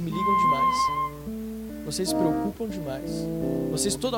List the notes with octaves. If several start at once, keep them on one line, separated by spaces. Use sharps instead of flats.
C6
C3 A#3 D#4
E3
C3